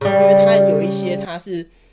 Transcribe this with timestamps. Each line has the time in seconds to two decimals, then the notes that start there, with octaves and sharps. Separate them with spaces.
0.01 C#3 G3